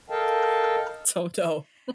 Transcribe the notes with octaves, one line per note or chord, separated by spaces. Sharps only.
A4 A#4 D#5 F5 G5 A5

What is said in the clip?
toto